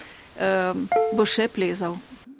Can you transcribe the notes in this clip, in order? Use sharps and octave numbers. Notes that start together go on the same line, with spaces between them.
A4 F5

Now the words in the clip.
Um, bo še plezal,